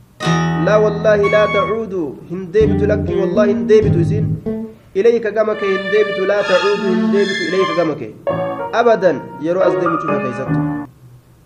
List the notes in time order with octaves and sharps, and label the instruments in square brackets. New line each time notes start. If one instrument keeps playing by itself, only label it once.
[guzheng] E2 F#4 D#5
[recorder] C#6
[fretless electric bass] F2 D3 G3
F3
A#3
A1 G2 D#3
A3
[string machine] D5
A5 D#6 F6 G#6
A3
G#6 A6 C7
D5 C6
[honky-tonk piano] A1 C#5
A#4
F4 F#4 A#4 C#5 D#5
D5 D6 D#6 F6
G#3 D5 D#7
D#2 D4